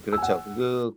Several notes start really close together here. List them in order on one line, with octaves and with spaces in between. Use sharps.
E6 G#5 F#5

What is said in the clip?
그렇죠. 그